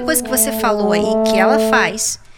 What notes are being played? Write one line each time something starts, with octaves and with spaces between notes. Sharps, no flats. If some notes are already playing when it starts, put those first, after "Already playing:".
Already playing: B3
A3
G#3
A3